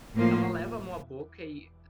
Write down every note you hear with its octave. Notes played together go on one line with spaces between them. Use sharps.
A2 F3 A#3 F4